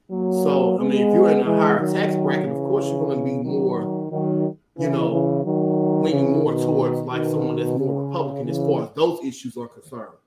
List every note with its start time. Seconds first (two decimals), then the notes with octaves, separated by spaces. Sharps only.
0.11 F#3 A#3
0.78 G#3 B3
1.45 E3 G#3
1.78 D#3 F#3
2.44 C#3 E3
3.44 D#3 F#3
4.11 D#3 F#3
4.77 C#3 E3
5.11 C#3 E3
5.44 D#3 F#3
6.11 C#3 E3
6.44 B2 D#3
7.10 B2 D#3
7.77 C#3
8.44 C#3 E3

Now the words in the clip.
So I mean, if you're in a higher tax bracket, of course you're going to be more, you know, leaning more towards like someone that's more Republican as far as those issues are concerned.